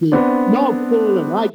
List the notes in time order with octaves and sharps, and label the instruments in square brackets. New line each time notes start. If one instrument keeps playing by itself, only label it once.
[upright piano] B3 C4 D4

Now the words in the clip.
the no fooling. I'd